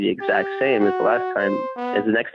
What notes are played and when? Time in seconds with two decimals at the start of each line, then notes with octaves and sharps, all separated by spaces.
0.21 G4
0.80 F#4
1.39 C5
1.76 B3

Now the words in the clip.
the exact same as the last time as the next